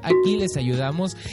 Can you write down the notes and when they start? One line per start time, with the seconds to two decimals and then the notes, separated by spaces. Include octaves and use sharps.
0.10 F#4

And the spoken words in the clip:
aquí les ayudamos